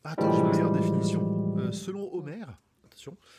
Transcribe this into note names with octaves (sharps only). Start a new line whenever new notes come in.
A2 D3 E3 F3 G3 G#3